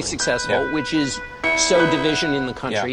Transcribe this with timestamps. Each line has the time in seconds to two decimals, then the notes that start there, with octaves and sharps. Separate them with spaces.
0.20 B4 G6
1.44 E4 C#7
1.75 D#4 B4 B5 F#6
2.06 F#5